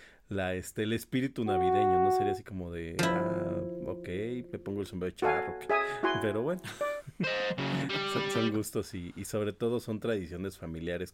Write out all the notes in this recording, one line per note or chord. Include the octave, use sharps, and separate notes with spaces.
F#4
F3 E4
F#4 A4 F5 G#5
G#4 E5 G#5 D#6
E4 F#4 F#5 G#5 C6
D5
C5 D#5
C#3 F#3
G3